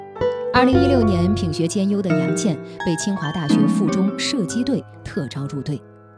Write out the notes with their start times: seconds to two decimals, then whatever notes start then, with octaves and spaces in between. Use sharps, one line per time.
0.21 B4
0.56 B3
0.73 F#1 F4 F#4
2.10 F3 D#4 A#4 E5 F6 C#7
2.28 G4
2.80 G#5 A#5 G#6
3.22 G6 A6 G7
3.49 F3 G#3 A3 B3 C#4 D#4
3.88 C4 G4 C#5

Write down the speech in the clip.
二零一六年，品学兼优的杨倩被清华大学附中射击队特招入队。